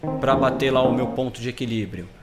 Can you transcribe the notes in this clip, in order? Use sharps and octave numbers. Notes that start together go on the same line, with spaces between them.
D#3 C4
D#2 C#3 E3 F3 C4 C#4
A#3 C4 C#4 D#4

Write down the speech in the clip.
para bater lá o meu ponto de equilíbrio.